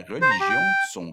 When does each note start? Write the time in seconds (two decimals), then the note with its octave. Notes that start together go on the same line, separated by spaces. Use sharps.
0.22 C5
0.31 A#5
0.40 G4
0.49 G5